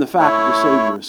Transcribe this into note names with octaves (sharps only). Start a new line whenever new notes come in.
A3 E4 C#5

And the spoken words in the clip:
the fact that the Savior has